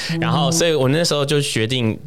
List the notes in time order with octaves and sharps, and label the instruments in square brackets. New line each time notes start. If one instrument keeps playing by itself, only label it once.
[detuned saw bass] E3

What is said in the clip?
然后，所以我那时候就决定。